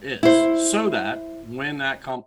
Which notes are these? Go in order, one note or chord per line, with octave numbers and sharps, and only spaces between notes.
E4 C5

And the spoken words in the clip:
is so that when that com-